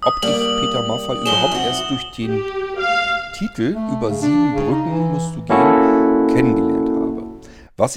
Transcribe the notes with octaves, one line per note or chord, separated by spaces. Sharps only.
D#6
G3 A#3 F#7
F3 F#3 G#4 E7 G7
C3 F#4
G4
F5
A3
C#3
D4
C#3
D#4
E3
A#3 C#4 E4 F#4 A4